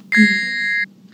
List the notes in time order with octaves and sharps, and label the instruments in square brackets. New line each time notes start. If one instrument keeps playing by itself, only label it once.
[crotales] G#6 A#6 C7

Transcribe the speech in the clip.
嗯，对。